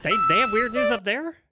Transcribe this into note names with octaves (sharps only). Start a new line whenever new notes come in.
E6
D5